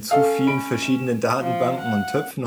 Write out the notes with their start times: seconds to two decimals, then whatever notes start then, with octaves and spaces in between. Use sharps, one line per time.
0.11 C#4 A4 F5
0.47 B5 D7
0.82 E7
1.41 F3
1.79 F#5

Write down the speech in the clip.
zu vielen verschiedenen Datenbanken und Töpfen